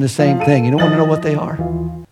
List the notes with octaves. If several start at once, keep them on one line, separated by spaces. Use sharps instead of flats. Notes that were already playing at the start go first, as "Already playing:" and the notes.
F3 F5
A4 D#7
F3 E4 D#5 A6 F#7
D#2 E3 F4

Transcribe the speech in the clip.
the same thing. You don't want to know what they are?